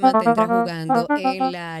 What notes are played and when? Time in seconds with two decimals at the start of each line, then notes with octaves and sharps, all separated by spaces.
0.03 C4
0.14 A3
0.26 A#3
0.37 A3
0.48 A#3
0.89 C4
0.94 A#3
1.10 D4
1.24 C4
1.40 C4